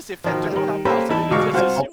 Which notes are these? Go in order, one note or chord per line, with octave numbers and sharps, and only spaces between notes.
B2 D#3 F3
D#3 G3
A#3 C#4 G4 A4 B4 C5
E2 D#4 E4 A5 B5
D2 B2 G#3 F5 C#6 D6
C2 F4 F#4 C5